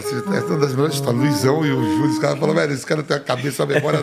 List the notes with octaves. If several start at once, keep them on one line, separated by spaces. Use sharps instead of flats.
G#4
G3
G#4
C#3
D4
C3
A#4
D#4
G3